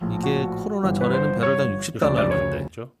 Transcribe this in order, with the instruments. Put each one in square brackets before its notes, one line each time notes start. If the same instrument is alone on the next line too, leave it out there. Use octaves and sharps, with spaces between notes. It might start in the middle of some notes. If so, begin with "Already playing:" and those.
Already playing: [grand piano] A#1 A2 F3
F#4
G1 G2 E3
B4
C5
C#5
D2 C#3 F3 D5
D5
C#5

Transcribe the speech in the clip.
이게 코로나 전에는 배럴당 60달러 60달러였는데 정도였죠.